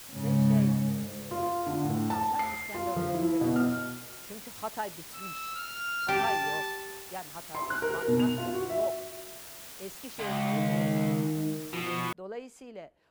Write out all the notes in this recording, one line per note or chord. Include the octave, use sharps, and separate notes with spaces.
G#2 C#3
F4
D3
A2
A5
C7
F4
F3
E4
B2
F6
E6
F6
G4 A5
C6
F#6
A#4
A#4
B2
F7
F4
F#4
E5
C#2
D#3
B2 F3